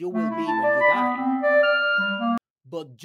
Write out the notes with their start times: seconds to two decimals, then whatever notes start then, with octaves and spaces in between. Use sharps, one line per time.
0.14 A3
0.30 E4
0.48 A5
0.63 D5
0.81 B5
0.95 B3
1.16 C4
1.43 D5
1.63 F6
1.99 G3
2.19 A#3